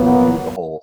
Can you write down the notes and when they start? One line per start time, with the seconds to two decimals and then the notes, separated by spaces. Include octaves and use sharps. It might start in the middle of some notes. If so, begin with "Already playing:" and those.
Already playing: A#2 F#3 A#3 B3